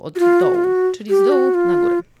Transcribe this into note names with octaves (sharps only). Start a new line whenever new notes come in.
F#4
F4
F#4
F4
F#4
G4
F#4
F4